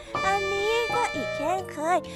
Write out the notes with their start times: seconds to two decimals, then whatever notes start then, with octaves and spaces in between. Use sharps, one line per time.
0.15 D5 D6
0.90 G#5 E6